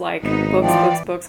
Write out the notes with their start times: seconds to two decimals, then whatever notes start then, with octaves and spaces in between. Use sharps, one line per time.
0.23 G#1 B3 D#4
0.61 E3 F3 D5 G5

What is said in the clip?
like books, books, books